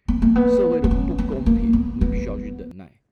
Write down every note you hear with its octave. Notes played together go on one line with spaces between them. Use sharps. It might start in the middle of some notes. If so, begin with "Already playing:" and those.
B3
A#3
B3
B3
C#4
B3
A#3
B3
B3